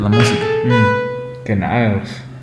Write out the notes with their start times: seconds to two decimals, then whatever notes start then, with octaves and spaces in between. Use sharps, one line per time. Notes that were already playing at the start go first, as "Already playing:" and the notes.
0.12 G#4
0.41 A4
0.70 B4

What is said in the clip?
la música. Mm, que nada.